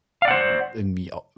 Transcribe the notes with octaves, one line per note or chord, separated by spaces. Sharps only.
C5 D5 F5 F#5